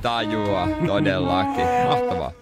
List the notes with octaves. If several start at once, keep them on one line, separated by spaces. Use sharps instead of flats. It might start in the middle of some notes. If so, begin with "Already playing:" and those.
D#4
C#4
B3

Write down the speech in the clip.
tajuaa, todellakin. Mahtavaa.